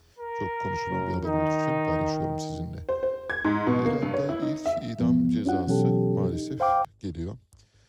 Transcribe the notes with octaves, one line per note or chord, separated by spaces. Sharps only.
A#4
F#2
D#3 D#4
C5
C5
G#6
G#2
B2
A#3
G2
C#5
E4
D#4
E5
E2 G#2 F3 B3
C#4 D4 F4 F#4 F#5
B2 E3 F#3 C#4 G4 A4
D#4
C5 F5 G5 D6